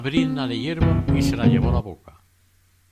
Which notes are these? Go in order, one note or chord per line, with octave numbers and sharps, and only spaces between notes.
C4
C#2 G2 B2 E3
F#1 E2 C#3
B2 D3 A#3 B3
C2 F2